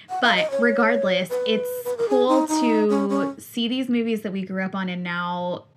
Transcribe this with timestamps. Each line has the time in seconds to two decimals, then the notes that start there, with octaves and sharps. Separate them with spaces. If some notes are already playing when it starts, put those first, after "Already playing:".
0.09 F#5
0.23 F5
0.36 D#5
0.51 C#5
1.30 B4
1.85 B4
1.98 A#4
2.09 G#4
2.29 D#4
2.48 D#4
2.89 C#4
3.09 C#4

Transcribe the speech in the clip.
But regardless, it's cool to see these movies that we grew up on and now